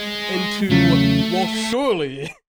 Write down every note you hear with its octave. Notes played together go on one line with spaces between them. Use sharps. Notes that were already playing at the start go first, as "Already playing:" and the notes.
Already playing: G#3
E2 C#3 F#3 A3 C#4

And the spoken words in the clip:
into well, surely